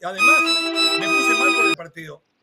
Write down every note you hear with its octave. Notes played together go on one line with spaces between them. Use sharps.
E4 D#6
E6
G4
E6
D#6